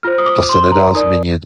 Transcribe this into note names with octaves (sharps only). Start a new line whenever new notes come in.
F4 C5 F6
D#6
D6
C6
A#5
D#4 A#4 D5 D#6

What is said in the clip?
To se nedá změnit